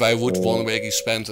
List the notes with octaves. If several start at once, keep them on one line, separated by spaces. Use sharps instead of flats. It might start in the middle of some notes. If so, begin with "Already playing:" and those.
Already playing: B4 C#5
G#4
B4
F#2 C#5
C#5
B4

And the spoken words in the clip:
I would want to Becky spend